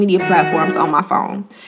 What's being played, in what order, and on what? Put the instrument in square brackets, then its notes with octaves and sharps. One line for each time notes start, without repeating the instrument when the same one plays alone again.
[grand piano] D#3 F#3 [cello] F#4
[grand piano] D#3 F#3
F3 G#3
D#4 F#4